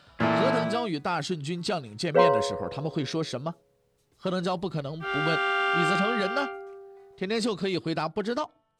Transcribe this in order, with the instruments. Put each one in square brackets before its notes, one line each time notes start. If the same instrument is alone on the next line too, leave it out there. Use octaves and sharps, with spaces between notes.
[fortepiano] A#2 [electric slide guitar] E3 A4 [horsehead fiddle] E4
[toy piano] G#4 B4 C#5 F5 A#5 C6
[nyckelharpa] G4 F5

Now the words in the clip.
何腾蛟与大顺军将领见面的时候，他们会说什么？何腾蛟不可能不问李自成人呢？田天秀可以回答不知道，